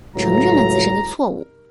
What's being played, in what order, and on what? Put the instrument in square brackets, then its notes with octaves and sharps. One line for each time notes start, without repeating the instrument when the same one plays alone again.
[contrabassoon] C#2 [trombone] A2 [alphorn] F#3 [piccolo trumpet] A#5